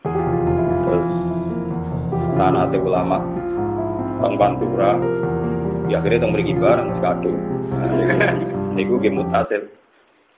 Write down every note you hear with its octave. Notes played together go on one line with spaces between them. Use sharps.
E2 G#4
G4
F4
F1
F4
F1 F4
E4
E3 F4
E3
F2
E4
A#3
E2
F1
E3 G4
F4
E4
C#3 F4
A#2 G4
A#1
A#1
F3
F3 F4
G#2
E4
C4
A#2 E4
C2
A#3 F4
F3 C5
C3 A#4
E2
A#3
G3
E2
E1
F3
C#3
F4
A#2 G4
A#1
C4
G#3
C3
C2
F4
G#3 E4
F4
F3
F4
G3 F4
G2
G2
C#4
F2 G4